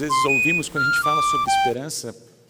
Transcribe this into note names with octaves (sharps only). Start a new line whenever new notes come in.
C6
D#7
F6
D6
G5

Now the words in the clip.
vezes ouvimos quando a gente fala sobre esperança,